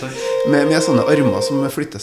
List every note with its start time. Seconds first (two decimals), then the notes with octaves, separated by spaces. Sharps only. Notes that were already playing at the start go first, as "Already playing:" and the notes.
0.15 A#4 C5